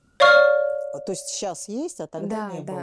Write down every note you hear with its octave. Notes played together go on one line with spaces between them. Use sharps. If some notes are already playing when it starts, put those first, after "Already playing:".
C#5 D5 F5 C#6 F6